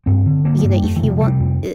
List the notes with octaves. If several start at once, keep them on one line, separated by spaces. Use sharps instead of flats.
G2 C4
D3
D3 A#3
F3
G2
G3
F2 A3
E3
C3
F3
C3 G3
F2